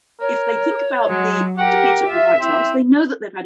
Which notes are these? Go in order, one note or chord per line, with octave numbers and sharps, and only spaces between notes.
A#4 C#5
F#3 G#3
G4 A#4 F#5 G5
F4 E5
C4 E4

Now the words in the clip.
if they think about the defeat of the White House, they know that they've had